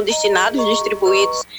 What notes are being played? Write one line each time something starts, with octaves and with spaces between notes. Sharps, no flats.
D#5 A#5
G#4
D#5 A#5 C#6
G4
B4 D#5 A#5 C#6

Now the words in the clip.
destinados, distribuídos